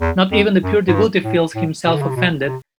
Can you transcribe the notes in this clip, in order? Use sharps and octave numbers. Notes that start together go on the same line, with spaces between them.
E2
F2
F#2
G#2
G2
A2
A2
B2
D3
C#3
C3
B2
C3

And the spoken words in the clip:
not even the pure devotee feels himself offended,